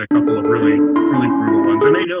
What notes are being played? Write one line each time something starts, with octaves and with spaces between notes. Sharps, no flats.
D4
A4
A4
D4
D4
E4 C6
C#4
C#4
E4
E4
G#4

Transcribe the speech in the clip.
a couple of really, really brutal ones, and they know,